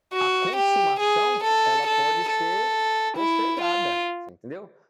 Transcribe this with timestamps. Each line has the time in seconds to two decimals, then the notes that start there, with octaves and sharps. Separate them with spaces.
0.13 F#4
0.56 G4
1.00 G#4
1.43 A4
1.87 A4
2.30 A4
3.17 E4
3.61 F4